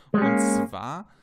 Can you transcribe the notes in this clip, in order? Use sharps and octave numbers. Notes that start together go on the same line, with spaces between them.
G3 G#3 A#3 C#4